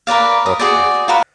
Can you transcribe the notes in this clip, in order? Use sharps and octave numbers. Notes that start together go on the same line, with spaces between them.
A#4 B4 D5 F5
D#5
F#4 G#4 C5 D5
F4 F#4 A#4 B4